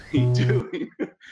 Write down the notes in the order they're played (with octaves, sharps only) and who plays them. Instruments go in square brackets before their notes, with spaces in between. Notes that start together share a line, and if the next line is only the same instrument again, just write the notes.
[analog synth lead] B2